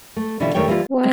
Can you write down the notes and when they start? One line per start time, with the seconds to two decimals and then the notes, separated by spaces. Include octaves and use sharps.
0.16 A3
0.40 B2 D3 E3 G3 E4 F4
0.54 E2 D#3 G3 A3 C#5 G5
0.68 E3 G3 A#3 D#4 F4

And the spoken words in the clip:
Ouais.